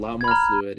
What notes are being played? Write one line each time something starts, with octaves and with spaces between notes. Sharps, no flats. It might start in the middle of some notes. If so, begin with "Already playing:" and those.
A#5 B5 F6 G#6